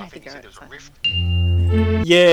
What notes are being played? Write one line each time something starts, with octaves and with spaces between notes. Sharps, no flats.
F2 F7
A3 A4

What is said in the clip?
I have to think you go said there's a rift. yeah,